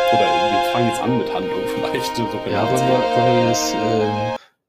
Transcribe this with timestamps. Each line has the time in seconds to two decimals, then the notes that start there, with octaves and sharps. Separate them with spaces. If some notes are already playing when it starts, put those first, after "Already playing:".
Already playing: F4 C5 F5 G#5
1.02 C4 D#4 A#4
2.52 A#3 D#4 C5 F5
4.01 A#3 D#4 C5 G#5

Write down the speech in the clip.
Oder wir fangen jetzt an mit Handlung vielleicht. So ja, wollen wir, wollen wir dieses ähm,